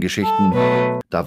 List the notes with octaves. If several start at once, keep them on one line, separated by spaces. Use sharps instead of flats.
A4
B2 F#3 A3 B4